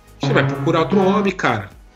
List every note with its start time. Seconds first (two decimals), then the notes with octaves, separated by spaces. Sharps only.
0.23 C#3
0.91 G3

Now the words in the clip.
você vai procurar outro hobby, cara.